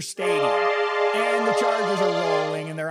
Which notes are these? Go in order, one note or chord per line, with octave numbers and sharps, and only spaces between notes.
G#4 D5 D#5 F5 A5 C6